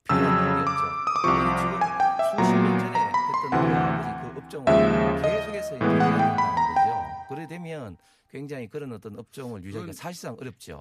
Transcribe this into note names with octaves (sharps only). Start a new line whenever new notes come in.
F2 C#3 F#3 E6
D6
D#6
D6
C2 C3 F3 C#6
G#5
G5
E5
A#2 F#3 B3 A#5
A#5
B5
C6
D2 C3 E3 F#5
D#2 C#3 F3 G#3 E5
D#5
A2 E3 G#3 B3
F#5
G5
B5
A#5
G5